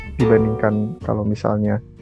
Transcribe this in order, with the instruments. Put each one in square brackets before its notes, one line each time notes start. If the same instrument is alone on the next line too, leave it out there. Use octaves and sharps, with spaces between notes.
[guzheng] F#3 A#3 B3 A4 A#4